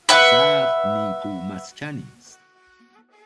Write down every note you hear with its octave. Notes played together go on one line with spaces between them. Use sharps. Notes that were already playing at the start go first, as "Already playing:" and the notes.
B4 E5 F#5